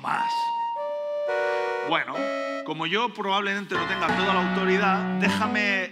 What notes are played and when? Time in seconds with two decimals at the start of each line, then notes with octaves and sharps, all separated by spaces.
0.15 A#5
0.77 D5
1.28 F#4 A#4 B4
2.14 C#4 D#5 E5
3.75 B1 C6 A6
4.09 B1 F#3 G#5 F#6
5.24 G2 B5
5.44 B3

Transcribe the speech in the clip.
más? Bueno, como yo probablemente no tenga toda la autoridad, déjame